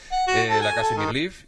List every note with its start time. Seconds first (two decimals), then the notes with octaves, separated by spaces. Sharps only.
0.12 F#5
0.27 F#4
0.50 A4
0.62 G#5
0.81 A4
0.97 D#3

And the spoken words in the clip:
Eh, la Casimir Leaf.